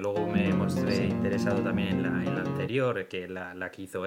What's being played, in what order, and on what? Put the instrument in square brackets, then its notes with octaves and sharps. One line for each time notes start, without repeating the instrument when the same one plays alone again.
[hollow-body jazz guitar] F3 [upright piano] D#4
[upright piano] F#2
[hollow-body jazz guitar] D#3
[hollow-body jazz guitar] C#3 [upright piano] A#3
[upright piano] F3
[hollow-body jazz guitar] C3
[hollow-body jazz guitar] A#2 [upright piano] D#4
[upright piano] F#2
[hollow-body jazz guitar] A#2
[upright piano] A#3
[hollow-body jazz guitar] A#2
[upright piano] F3
[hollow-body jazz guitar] G#2
[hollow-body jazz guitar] A#2 [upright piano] D#4
[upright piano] F#2
[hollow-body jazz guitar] C3 [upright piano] A#3
[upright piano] F3
[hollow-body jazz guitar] C#3 [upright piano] D#4
[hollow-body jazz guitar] D#3
C#3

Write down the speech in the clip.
luego me mostré interesado también en la, en la anterior, que la, la, que hizo